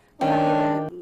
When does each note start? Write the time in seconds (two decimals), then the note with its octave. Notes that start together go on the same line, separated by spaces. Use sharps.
0.21 D#3 C#4 D4 G5